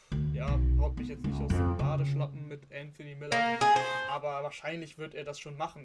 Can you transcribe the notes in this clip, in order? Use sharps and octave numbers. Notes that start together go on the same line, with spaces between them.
D2
B1
B3
C#2
F2
C#3
A#3
G#4
C5